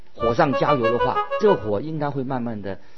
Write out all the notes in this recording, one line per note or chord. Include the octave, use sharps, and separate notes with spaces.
D5
C#5
D5
C#5
B4
G#4
C#5
B4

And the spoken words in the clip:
火上加油的话，这个火应该会慢慢的、